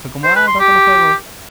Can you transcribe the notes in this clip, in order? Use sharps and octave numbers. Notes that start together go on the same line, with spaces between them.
C5
B4
C6
G4